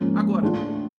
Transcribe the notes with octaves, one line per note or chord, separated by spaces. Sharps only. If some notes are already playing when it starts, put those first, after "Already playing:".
Already playing: G#2 F3 A#3 C#4
A2 E3 A3 D4 F4